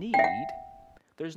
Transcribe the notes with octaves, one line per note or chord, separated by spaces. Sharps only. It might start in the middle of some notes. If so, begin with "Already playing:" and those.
G5
E5
F#5